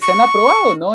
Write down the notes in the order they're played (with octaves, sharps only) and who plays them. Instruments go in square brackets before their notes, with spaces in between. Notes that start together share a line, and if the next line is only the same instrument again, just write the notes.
[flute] C#6